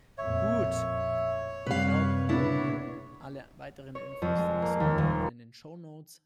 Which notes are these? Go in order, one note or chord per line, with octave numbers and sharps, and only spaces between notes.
A1 F2 A#2 C#5 E5
F#2 C3 G3 B4 F5
A#2 C#3 B3 D4 E4
C#5
F2
G#3
A#3
D#2
D#1